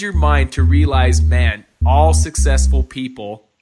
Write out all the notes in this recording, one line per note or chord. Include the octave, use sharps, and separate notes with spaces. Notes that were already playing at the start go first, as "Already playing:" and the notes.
D2
E2
D#2
D#2
C2